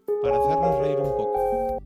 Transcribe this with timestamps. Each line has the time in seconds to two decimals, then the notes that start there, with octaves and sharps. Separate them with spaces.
0.08 G#4
0.26 C#5 G#5
0.44 C#4
0.63 G4 A#4 C#5 F5
0.80 G#4
0.99 C5 F5 G#5
1.16 G#4
1.34 C5 G5
1.52 A#3